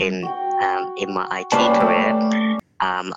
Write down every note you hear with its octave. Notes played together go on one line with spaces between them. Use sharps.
F#4 G5
G3 A#3 C#4 B4 D5 A5
A3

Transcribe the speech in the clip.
in um, in my IT career. Um,